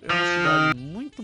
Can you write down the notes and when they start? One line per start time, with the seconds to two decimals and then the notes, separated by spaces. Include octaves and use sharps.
0.10 F3
0.45 D#3